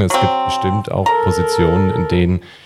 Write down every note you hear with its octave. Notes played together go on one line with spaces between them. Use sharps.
F#3 C4
A4 A#4 A#5